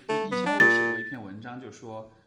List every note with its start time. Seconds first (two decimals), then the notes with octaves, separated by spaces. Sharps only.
0.09 A3
0.31 B3
0.46 D4
0.60 A#2 A6